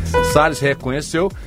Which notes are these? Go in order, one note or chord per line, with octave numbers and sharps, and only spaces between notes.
B4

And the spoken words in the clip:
Salles reconheceu